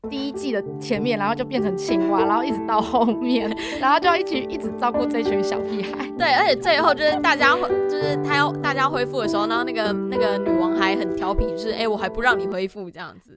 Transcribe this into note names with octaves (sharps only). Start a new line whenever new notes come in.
A3
G4
D3
D3
A3
G4
E4
A4
A3
A3
E4
A4
D4
G4
A3
A3
D4
G4
A3
D4
B2
G4
A3
D4
B3
G4
D3
D3
B3
G4
E4
G4
G3
B4
E4
G4
G4
B4
A3
A3
G4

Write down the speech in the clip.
第一季的前面，然后就变成青蛙，然后一直到后面， 然后就要一起一直照顾这群小屁孩。对，而且最后就是大家会，就是他要大家恢复的时候，然后那个那个女王还很调皮，就是哎、诶我还不让你恢复这样子。